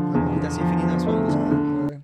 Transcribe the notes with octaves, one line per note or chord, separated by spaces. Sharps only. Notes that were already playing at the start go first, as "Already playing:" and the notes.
Already playing: D3 F3
E2
D3
F3
F3
A3
D3
D3